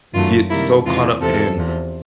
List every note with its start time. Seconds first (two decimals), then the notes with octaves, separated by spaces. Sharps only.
0.14 F#2 D#3 F#3 A3 F4
0.50 C3 D#3 G3 A#3 E4
0.85 E2 C3 E3 G#3 F4
1.21 E2 C3 F3 A4
1.57 E2 C3 F3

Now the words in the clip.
get so caught up in